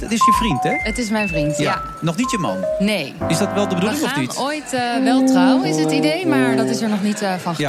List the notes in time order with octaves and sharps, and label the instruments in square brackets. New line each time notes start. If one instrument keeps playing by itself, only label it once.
[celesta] C6
B5
F#5
C7
E7
D5
E6
C6
C#5
D#5
[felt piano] G#1 [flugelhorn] C4 [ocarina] E5
[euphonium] C4
D#3
C3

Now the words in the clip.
Het is je vriend, hè? Het is mijn vriend, ja. Nog niet je man. Nee. Is dat wel de bedoeling We of gaan niet? ooit eh, wel trouwen, is het idee. Maar dat is er nog niet eh, van Ja.